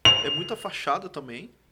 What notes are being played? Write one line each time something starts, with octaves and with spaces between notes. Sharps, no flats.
F7